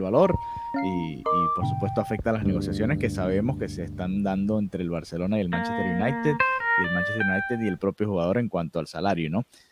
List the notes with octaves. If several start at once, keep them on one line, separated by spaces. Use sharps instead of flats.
A#5
C#4 F5 C7
A#4 D#5 C6 D6
G#2 B2 D3 G5
D2 G2
A#3
C5
A#4
D5
G5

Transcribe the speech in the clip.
valor y, y, por supuesto afecta a las negociaciones que sabemos que se están dando entre el Barcelona y el Manchester United y el Manchester United y el propio jugador en cuanto al salario, ¿no?